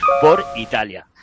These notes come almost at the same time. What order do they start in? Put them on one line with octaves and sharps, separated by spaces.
D#6 D6 C#5 F5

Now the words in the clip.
por Italia.